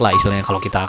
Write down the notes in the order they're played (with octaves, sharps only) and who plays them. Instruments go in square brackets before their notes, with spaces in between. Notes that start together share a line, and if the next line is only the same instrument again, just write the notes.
[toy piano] C#6